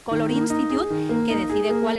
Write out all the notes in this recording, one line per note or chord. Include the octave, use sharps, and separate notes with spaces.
D#3
A#3
D#4
G#4
D#3
A#3
D#4
G#4
A#3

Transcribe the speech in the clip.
Color Institute, que decide cuál